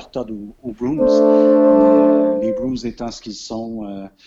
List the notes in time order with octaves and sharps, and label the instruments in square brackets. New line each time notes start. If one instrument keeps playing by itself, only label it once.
[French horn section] A3 D4 [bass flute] C5